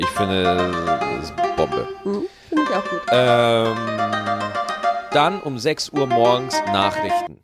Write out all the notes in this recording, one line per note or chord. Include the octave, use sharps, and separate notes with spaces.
C5
D5 F5
D5 F5
C5 D#5
D5
D5 F5
G#4
F4
G4
G4
G4
C5
D5
C5
D5
F5
C5 D#5
D5 F5
C5
D5
D#5
D5 F5
D#5 G5
D5 F5
C5 D#5
D5 F5
D#5 G5
D5 F5
G#4
G4
F4
G4
D#4
F4
D#4
D#4
F4